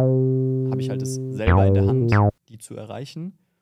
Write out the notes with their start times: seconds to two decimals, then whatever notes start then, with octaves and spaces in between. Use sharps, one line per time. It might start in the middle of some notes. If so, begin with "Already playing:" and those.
Already playing: C3
1.47 F2
1.55 G2
1.89 C3
2.01 A#2
2.12 G#2